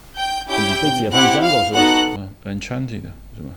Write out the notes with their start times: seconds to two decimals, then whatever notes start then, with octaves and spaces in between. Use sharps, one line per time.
0.18 G5 G6
0.49 C#4 E4 G4 G5 G6
1.12 C4 E4 G4 F#5 F#6
1.43 F5 F6
1.74 B3 D#4 F#4 A4 F#5 F#6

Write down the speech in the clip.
你说被解放的 Django 是吧？嗯，Enchanted 是吧？